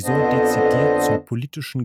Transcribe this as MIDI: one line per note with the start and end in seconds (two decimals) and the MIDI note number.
0.05 1.15 41
0.05 1.15 50
0.05 1.15 59
0.05 1.15 62
0.05 1.15 72
0.05 1.15 75